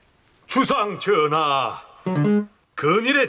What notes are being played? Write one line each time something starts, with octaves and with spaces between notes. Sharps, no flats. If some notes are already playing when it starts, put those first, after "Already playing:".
F#3
D3
G#3